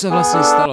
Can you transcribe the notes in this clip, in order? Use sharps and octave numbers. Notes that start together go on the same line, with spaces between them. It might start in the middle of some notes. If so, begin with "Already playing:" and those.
B3 G#4
D4 A4